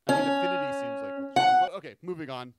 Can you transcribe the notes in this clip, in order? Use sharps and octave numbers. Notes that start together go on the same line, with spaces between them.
C#4
F#5